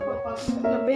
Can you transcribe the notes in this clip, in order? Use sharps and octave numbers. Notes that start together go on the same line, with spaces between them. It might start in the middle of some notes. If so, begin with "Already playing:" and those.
C#5
A#3 C4
A#4 C#5 E5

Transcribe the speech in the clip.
Bu. lebih